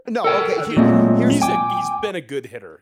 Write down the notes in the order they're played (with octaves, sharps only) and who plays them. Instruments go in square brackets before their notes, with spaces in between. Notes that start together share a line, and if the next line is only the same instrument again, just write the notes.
[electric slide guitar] A4 A#4 G5
[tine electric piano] A#2 G#3 A3 [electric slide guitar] F#3 C4
[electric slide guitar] G5 [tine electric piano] G#5 D6